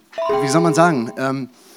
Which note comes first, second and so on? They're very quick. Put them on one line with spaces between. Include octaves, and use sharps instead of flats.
E5 B5 C6 G#4 G5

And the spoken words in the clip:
wie soll man sagen, ähm,